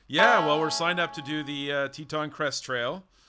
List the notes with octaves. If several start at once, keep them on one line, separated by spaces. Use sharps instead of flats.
A3 C#4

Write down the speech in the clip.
Yeah, well, we're signed up to do the uh, Teton Crest Trail